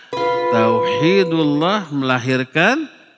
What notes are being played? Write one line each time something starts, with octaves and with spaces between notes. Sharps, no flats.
F4 B4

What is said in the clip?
Tauhidullah melahirkan